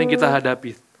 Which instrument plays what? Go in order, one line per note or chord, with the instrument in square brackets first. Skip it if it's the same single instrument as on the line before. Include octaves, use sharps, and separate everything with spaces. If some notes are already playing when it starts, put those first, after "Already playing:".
Already playing: [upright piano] B3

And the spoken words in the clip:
yang kita hadapi,